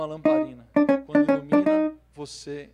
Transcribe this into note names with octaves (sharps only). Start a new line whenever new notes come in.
D#4
D4
C#4
D4
C#4
D4
D#4